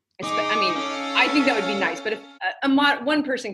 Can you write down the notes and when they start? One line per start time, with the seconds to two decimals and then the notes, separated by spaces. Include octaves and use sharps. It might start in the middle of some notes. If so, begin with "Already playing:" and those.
0.24 D#4 G#4 D6
0.76 C#4 A4 F5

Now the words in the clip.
I mean i think that would be nice but if uh, a, a one person